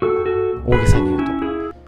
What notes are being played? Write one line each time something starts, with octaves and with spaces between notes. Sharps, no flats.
F#4 A4
F#4 A4
G#4 B4
D4 F#4
C#4 E4
E4 G#4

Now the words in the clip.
大げさに言うと。